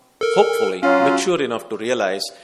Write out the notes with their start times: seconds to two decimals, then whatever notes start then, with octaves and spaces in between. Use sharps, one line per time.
0.21 A4 A#4
0.83 F#3 C#4 F4